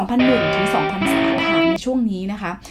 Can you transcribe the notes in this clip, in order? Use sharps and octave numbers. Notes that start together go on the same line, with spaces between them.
G4 D#5
C#4 E4
E4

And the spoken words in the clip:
2001 ถึง 2003 ค่ะ ในช่วงนี้นะคะ